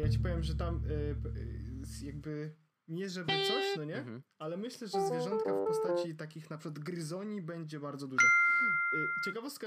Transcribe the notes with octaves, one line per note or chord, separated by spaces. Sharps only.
C#2 A2
G4
G4
B3
A4
G2
A4
F3
F6 C7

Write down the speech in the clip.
ja ci powiem, że tam jakby nie żeby coś, no nie? Mhm. Ale myślę, że zwierzątka w postaci takich na przykład gryzoni będzie bardzo dużo. Y, ciekawostka